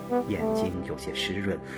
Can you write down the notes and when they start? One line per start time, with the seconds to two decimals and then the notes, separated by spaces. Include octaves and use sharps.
0.10 B3
0.39 A3